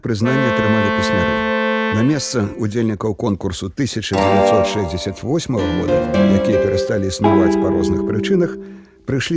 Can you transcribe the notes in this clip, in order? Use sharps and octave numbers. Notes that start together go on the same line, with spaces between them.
A3 C5
G2 G3 A#3
F3 D4 B4
D#2 F4 C5
G3 C#4 E4 C5 D5
G4 C5
G3 E4 G#4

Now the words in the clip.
прызнанне атрымалі песняры. На месца удзельнікаў конкурсу 1968 года, якія перасталі існаваць па розных прычынах, прыйшлі